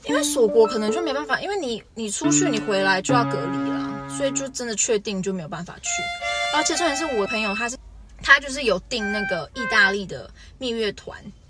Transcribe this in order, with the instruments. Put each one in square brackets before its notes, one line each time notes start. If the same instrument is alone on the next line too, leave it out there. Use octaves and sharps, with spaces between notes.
[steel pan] D4
D5
E6
A4
[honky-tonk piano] D3
C#3
[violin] F5
D5 F5
E5 G5
E6
[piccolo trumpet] G5
C5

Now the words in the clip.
因为锁国可能就没办法，因为你你出去你回来就要隔离啦，所以就真的确定就没有办法去。而且重点是我朋友他是他就是有订那个意大利的蜜月团。